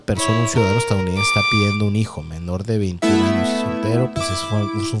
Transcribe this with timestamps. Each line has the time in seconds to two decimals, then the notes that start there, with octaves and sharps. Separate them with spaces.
0.16 E4 C#5
0.54 A#4
1.17 D6
3.02 A3 B3 E4 E5
4.16 E4 D6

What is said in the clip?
persona, un ciudadano estadounidense, está pidiendo un hijo menor de 21 años y soltero, pues es, un